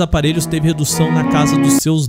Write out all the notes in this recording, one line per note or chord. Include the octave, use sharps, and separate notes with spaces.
D#2 E3
E2 B3 A#4
F2 A#2 C#4